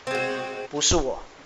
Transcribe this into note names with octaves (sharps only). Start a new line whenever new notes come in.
G#3 C4 F#4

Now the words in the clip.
不是我，